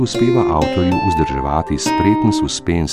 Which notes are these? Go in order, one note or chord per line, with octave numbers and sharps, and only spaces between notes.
F4
C4
A5
D#4